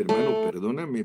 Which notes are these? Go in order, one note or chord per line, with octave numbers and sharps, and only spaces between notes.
A3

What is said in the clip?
hermano, perdóname,